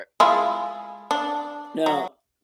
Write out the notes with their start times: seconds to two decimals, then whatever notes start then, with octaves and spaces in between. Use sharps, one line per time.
0.20 G#3 E4 F4
1.11 D4
1.86 F#3